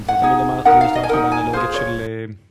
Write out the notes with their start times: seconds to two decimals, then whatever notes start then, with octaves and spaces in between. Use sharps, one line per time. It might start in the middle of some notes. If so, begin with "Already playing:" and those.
0.08 F#5
0.23 D#4 G#4
0.65 D#4 F#4 A#4 F#5
0.81 F5
0.95 D#5
1.03 G#5
1.09 D#4 F#4 A#4 F#5
1.32 G#5
1.53 F4 G#4 C5
1.74 C#5